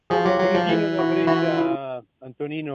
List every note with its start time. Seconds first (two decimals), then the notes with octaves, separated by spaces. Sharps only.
0.10 F3 F#4 G#4
0.25 F#3 F4 G4
0.39 F#3
0.55 F3
0.69 E3
0.99 E4 F#4
1.27 E3 E4 F#4
1.42 F4
1.57 E4